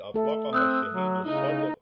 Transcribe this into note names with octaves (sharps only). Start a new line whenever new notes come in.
A3 A4 E5
C4 E5 D#6 E6 F#6
F#3
C#3 D#4 E4